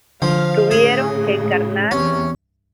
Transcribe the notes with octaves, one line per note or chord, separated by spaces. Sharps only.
D3 F3 F5
A2 C#3 G#4
E2 C3 C#4